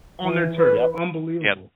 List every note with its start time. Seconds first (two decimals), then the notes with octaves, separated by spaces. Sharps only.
0.22 E3
0.57 B4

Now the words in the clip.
on their turf. Yep. Unbelievable.